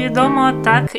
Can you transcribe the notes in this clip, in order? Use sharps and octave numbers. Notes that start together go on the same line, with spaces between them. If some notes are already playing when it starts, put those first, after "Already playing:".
Already playing: D#3 A#4
A3 C4 G4
D3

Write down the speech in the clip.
відомо, так